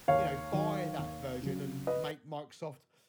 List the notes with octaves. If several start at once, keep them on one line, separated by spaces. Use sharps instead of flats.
D#2 C#5 F5
D#3 F#3
D#2
C#3 F#3
B4 D#5